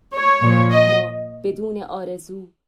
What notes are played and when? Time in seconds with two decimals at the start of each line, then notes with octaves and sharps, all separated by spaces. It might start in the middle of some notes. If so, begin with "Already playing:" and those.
0.14 C#5
0.43 A#2 F3
0.72 D#5